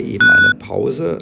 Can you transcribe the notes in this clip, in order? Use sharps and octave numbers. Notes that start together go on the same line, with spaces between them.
F#6